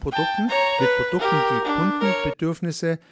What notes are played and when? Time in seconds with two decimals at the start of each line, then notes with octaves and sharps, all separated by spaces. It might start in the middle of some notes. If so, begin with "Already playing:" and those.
0.12 G5 A5
0.49 C#5 A#5
0.80 B4
1.19 G4 A#4
1.65 D4
2.00 A#4 C#5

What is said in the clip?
Produkten, mit Produkten, die Kundenbedürfnisse